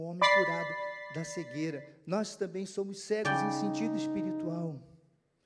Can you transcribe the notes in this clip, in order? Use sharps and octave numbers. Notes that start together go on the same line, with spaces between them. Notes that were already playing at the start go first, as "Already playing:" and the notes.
D5 B5 A6 B6 C7
C#3 D#4 D5 G5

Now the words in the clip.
o homem curado da cegueira, nós também somos cegos em sentido espiritual.